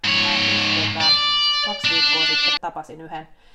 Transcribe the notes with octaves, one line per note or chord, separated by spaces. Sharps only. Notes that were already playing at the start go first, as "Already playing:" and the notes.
G#2 C#5
D5
D4